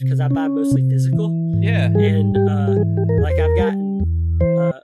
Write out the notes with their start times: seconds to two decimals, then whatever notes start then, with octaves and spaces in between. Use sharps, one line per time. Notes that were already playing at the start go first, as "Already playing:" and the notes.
Already playing: C3
0.31 C#4
0.71 C3
1.13 E3
1.53 G#2
1.95 G3 G#4
2.35 G#2 G4
2.67 G4
2.76 E3 G#4
2.97 G4
3.09 A#4
3.17 E2 G#4
3.30 C5
3.38 A#4
3.59 G3
4.00 E2
4.41 E3 C5